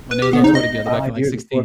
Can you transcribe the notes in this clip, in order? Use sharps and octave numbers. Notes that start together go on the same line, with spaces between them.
B4
G4
B3
D#4
D#5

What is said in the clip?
When they was yeah, on tour like together back in like years, 16.